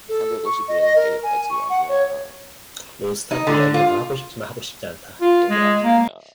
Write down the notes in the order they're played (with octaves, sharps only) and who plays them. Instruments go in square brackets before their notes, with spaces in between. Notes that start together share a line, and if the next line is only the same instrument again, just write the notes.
[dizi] A4
C#6
D#5
D#5
A#4
G#5
C#6
F#5
C#5
[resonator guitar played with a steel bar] D#4
D3
F4
[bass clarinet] F4
G#3
A#3